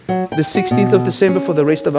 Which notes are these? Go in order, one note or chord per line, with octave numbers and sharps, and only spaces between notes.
F#3
G5
F#4
B2
C#4